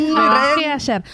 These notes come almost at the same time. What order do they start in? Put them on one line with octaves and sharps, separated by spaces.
D6 E6 F6 C6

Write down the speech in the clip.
Me bajé ayer.